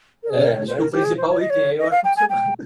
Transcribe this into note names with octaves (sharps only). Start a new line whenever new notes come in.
A#4
G#4
A#4
C#5
C5
A#4
G4
G#4
C5
C#5
D#5
C#5
D#5
F5
G5
G#5
G5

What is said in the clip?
É, acho que o é principal item aí é o ar-condicionado.